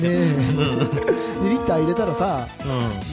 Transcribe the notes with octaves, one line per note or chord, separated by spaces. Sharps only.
A#3 C4
C4
A#3 A4
E4
A#3 A4
E4
A#3 C4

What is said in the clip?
ねえ。2リッター入れたらさうもう